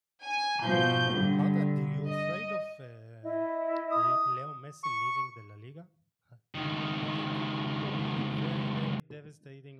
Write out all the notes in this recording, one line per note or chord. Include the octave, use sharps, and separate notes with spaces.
G#5
B2 F3 G6
G2 D3
D#5
E4 D#5
D#6
C#6
C#2 D#3